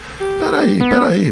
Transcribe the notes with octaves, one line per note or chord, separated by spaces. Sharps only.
G4
B3